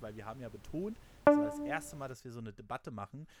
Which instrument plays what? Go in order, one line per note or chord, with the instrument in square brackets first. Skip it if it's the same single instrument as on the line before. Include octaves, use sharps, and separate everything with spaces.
[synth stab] D4